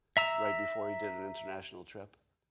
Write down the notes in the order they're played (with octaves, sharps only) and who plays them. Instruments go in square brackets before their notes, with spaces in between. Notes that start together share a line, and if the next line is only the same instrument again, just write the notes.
[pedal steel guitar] E5 A#5 E6